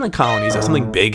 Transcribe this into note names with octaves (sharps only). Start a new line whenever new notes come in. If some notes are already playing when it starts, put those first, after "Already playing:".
D#5
A2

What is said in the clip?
the colonies, if something big